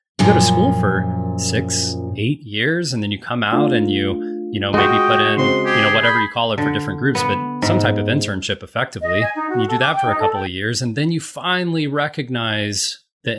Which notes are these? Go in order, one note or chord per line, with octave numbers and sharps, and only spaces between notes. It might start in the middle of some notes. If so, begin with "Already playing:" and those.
F#2 A#2 F3
A3 D4 F4
G#3 F#4 D#5 G5
C#3 C4 C5 C6
G4 G#4
B5 G6
D3
B3
G#2
D#5
G#5
D#4
F#4
A4
D6
G5
D#4
A4
G5